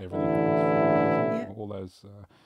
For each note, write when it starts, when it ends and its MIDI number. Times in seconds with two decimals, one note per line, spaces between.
0.14 1.51 33
0.14 1.51 50
0.14 1.51 52
0.14 1.51 64